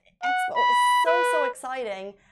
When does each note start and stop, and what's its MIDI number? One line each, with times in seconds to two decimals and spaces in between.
0.23 0.48 78
0.56 1.05 83
1.06 1.51 71